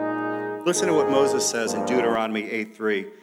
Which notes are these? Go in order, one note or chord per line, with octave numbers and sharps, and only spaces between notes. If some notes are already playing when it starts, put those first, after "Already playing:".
Already playing: A#2 G#3 D#4 G#4
G#2 D#3 A#3 D#4 G#4
G2 F3 A#3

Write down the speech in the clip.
Listen to what Moses says in Deuteronomy 8:3.